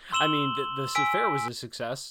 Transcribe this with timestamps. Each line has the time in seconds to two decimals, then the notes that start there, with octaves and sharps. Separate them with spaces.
0.13 C6 E6 E7 F#7 G7
0.95 G#5 E6 B6 D7